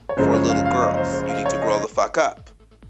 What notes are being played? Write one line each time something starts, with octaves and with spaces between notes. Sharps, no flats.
C#5
F#1 F#2 C#3 F3 G#3 C5
C#5
F5
F5
D#5
C5
C5
F5
C#5
D#5